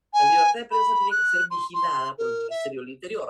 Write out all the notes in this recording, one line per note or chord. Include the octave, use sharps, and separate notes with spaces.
G#5
B5
F#6
C6
C6
A#4
E5